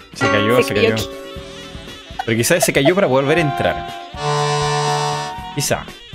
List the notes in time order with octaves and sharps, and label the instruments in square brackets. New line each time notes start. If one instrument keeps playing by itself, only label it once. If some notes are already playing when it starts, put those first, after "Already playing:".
[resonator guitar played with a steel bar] C#4 G4 C#5
[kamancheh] F4 G5
[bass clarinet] D3 [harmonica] A3 D4 [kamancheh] F#5 A#5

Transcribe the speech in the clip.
Se cayó, se, cayó. Pero quizás se cayó para volver a entrar. Quizá.